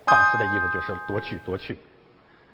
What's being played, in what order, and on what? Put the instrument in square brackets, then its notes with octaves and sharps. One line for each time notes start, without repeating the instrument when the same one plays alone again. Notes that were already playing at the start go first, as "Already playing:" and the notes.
[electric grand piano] G#5 C6 D#6 G6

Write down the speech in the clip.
巴斯的意思就是夺取，夺取。